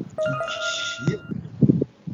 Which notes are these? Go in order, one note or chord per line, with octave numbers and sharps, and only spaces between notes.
D#5
F6
D#6
E5
F6